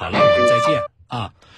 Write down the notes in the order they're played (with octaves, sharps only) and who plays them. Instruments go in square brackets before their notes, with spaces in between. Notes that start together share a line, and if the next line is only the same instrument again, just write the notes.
[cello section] D5